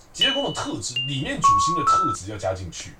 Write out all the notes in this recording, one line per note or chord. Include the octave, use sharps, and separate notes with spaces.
F#7
F7
C#6
E6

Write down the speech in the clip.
职业宫的特质里面主星的特质要加进去。